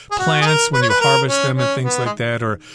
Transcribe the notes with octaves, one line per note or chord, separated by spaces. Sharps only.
G#4
F#4
G#4
A#4
B4
C#5
B4
A#4
C#4
C#4
B3
G#3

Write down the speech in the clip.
plants when you harvest them and things like that, or